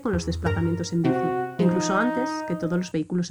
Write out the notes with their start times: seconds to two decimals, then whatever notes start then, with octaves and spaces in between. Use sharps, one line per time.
0.13 E2
0.46 G2 A#4 A#5
1.05 C3 C4 F#4
1.59 F3 D#4